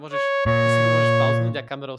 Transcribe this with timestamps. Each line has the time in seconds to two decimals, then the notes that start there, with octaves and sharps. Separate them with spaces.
0.12 C#5
0.46 A#2 C#5